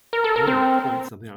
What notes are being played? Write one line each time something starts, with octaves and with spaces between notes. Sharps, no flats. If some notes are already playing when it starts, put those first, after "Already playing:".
A#4
A4
A#4
C4